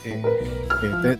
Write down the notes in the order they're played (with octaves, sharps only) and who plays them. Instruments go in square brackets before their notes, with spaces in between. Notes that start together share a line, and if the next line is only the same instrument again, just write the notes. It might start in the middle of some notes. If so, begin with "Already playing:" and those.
[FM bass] A2
[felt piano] A#4 B4
[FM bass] B1
[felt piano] F6
[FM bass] F3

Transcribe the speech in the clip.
Eh, eh,